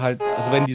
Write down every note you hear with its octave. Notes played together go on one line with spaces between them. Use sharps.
C3 F3 G#3 G#4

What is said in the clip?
halt, also wenn die